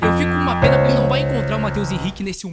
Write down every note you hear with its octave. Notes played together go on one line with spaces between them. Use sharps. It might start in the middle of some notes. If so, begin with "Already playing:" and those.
F2
C#2 C5 C#5